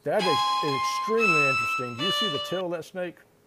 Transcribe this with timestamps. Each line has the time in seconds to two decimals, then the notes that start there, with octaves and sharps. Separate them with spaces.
0.19 G#5 C6
0.69 C6
1.18 E6
1.98 D5